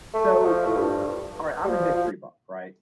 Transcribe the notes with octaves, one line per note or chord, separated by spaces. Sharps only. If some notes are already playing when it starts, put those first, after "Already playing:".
A3
F3
A2
G2
G3
F3
F3